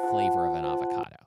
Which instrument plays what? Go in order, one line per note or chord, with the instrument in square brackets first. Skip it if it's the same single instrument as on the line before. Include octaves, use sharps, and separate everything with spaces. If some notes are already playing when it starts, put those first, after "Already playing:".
Already playing: [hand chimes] F4 C5 F#5 A5
F4 C5 F#5 A5